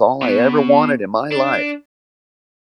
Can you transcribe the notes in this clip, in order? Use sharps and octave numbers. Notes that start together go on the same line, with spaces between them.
B2
D4